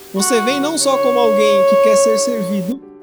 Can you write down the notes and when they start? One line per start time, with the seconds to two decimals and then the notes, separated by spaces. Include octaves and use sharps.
0.18 F#4
0.84 C#5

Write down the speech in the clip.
Você vem não só como alguém que quer ser servido,